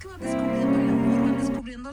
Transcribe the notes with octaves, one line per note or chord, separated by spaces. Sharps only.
C3 G3 A#3 C4 E4
C#4
C#4